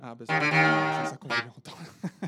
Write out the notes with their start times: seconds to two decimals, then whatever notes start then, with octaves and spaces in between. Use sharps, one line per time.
0.29 D#2 D#3
0.40 D3
0.51 D#2 D#3
1.30 A#2 A#3